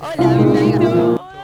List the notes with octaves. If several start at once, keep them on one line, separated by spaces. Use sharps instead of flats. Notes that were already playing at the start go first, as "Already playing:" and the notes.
C2 F4
F4
A#2 G#3 D#4
C2
A#2 G#3
A#2 F4
F3 A#3